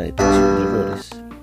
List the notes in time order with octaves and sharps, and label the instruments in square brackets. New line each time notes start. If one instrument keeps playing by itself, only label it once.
[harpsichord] G2 B2 B4